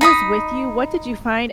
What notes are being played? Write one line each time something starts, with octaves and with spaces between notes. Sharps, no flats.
D#4 B5 D#6